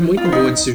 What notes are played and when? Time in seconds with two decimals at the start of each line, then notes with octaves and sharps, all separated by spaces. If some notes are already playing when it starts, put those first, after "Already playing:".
0.17 F4
0.25 C5
0.32 D#4